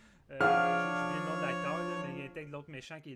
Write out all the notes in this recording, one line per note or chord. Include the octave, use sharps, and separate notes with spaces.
F3 D4 G#4 C#5 F5 F#5 F6